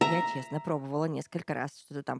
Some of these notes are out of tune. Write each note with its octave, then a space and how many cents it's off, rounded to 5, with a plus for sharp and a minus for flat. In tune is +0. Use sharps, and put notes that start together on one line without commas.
E5 +10 A#5 +0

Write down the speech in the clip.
Я честно пробовала несколько раз что-то там